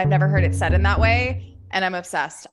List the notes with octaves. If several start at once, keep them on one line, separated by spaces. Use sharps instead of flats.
D3
F#2
E2
E2
F#2